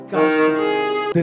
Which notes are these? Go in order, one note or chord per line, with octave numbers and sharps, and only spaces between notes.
D#3
G#4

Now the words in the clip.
casa, de